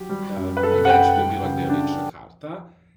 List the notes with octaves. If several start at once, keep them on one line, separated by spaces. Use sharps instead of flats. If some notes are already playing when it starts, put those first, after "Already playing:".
Already playing: F#3 G4
G3
F#2
B4
F#2 A4
F#5
F#2 G5
G3
C#3
D4